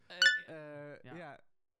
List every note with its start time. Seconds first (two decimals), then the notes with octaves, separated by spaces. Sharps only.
0.22 F#6 A6